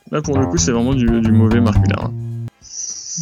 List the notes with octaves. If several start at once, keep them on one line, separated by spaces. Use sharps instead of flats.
F2
G2
F2
E2
F2
A#2
A#2
G#2
G2
G2
A#2